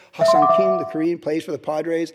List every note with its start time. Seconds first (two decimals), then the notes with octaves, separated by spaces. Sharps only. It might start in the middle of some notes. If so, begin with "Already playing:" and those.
0.21 E5
0.28 C6
0.35 F#5
0.42 D6
0.49 E5